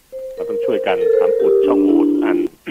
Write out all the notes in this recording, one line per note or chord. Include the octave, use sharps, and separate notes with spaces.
C5
A#4
C5
A#4
A4
C5
A#4
G4
D4
E4
F4